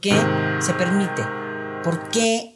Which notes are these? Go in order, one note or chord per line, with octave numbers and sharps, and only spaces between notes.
G#2 C3 D#3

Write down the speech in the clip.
qué se permite? ¿Por qué?